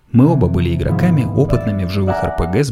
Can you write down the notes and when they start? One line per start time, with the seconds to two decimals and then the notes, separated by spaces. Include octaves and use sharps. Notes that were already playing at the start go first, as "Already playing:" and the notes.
0.25 C3 E3
0.88 G#2 D#3 F3 B3 E4
1.49 D5 E5 E6 A6
2.07 D5 E5 F#5 G#5 A#5 E6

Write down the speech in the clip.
Мы оба были игроками, опытными в живых РПГ с